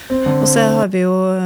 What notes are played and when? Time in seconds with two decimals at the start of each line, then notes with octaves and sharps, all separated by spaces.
0.10 C4 C5
0.26 D3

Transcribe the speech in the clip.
Og så har vi jo,